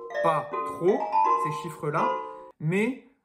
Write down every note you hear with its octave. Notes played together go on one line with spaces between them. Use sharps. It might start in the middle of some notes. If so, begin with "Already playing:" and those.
Already playing: F#4 A#4
F5
D5 E5
C#4 F#4 A4
D#5 F5
G#5 A#5
A5 B5
D#4 F#4 A#4 A#5 C6
D#4 F#4 A4 C5 B5 C#6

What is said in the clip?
pas trop, ces chiffres-là, mais